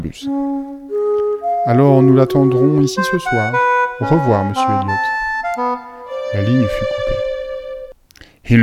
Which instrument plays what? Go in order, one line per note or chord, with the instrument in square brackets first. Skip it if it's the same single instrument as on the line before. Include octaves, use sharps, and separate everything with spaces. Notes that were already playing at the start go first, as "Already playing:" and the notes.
[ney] C#4
G#4
F5
F#4
F#4
[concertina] C5
F#5
B4
C#4
C4
A5
F5
B3
[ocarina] C5 [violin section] D5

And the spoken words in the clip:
bus. Alors nous l'attendrons ici ce soir. Au revoir, monsieur Elliot. La ligne fut coupée. Ils